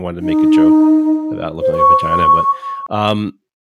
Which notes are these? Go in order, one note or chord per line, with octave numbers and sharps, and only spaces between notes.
D#4
C5
C#6